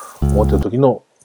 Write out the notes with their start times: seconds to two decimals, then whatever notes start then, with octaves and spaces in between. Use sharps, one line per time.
0.22 C#2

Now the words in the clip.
思ってる時の、